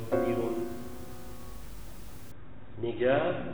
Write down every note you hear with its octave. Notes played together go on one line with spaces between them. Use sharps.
B3 C#4 F4 F#4 C5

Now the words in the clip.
بیرون نگر